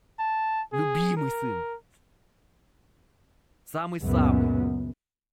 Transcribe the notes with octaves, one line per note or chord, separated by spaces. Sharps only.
A5
G#4
A#4
C#2 F#2 A#2 B3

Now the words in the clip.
Любимый сын. Самый-самый